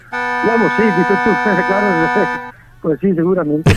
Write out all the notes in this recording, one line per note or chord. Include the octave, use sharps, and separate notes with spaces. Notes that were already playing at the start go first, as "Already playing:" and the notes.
B3 F#5 G5 A5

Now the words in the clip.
Vamos, sí, dices tú, claro, pues sí, seguramente.